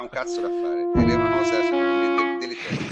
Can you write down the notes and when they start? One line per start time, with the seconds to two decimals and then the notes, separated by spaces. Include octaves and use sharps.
0.24 F4
0.95 G1 E2 A#2 E4
1.70 C#4
2.18 C#6